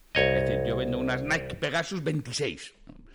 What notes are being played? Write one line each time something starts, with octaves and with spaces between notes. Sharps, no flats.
C2 C#5 D#5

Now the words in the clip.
Es decir, yo vendo unas Nike Pegasus 26.